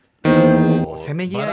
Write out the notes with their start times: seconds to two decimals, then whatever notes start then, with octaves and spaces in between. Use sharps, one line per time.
0.25 E2 D#3 A#3 B3 C5